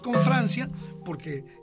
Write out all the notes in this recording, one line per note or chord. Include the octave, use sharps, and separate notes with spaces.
D#3 F#3 C5